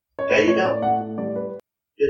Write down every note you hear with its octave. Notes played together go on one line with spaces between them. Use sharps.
C#5
A2 B4
A2 C#5
A2 D5
A2 F#5
A2
G3 D5
B4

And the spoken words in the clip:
Chạy đi đâu? Cho